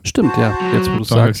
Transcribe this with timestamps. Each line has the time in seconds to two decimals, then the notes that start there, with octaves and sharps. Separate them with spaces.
0.22 F#4 C5 A5
0.61 F#3